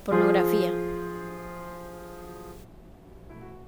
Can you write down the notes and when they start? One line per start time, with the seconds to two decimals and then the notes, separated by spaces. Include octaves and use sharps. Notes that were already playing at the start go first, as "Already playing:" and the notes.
0.11 F3 F4 G#4 C5